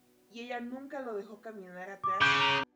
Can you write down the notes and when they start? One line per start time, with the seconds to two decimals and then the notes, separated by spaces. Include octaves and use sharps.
2.04 D6
2.21 C#3 D6 F#6 G6
2.40 A#5 F7